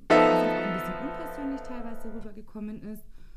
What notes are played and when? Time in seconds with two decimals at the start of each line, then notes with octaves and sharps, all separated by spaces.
0.10 F3 B3 D#4 A4 E5